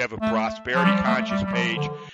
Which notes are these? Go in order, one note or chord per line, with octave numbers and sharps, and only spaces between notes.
A3
F3
G3
A3
G3
G3
F3
D3